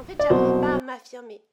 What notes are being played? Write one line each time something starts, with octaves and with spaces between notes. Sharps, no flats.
D5
C2 B2 F#3 C5